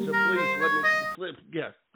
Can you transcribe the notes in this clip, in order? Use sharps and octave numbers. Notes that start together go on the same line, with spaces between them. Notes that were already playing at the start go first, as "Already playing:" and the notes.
Already playing: G3 A#3
A#4
C5
C#5
D#5